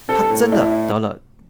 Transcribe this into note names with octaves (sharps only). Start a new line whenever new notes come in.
C3 A4
G2
A2
E4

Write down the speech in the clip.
他真的得了